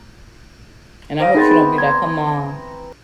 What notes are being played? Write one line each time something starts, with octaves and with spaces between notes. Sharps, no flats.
C5 D#5 F5 D6
E3 B3 C4 D#4 G#4 A6
A#5 C6 G#6